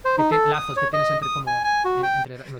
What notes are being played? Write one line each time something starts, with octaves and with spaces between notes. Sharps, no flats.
C5
D#4
A4
D#6
C#5
D#5
D#6
G#5
G#5
F#4
G5